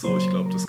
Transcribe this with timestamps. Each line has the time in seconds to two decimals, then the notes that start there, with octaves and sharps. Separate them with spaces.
0.04 C#3 F#3 A#3 C5
0.46 A#4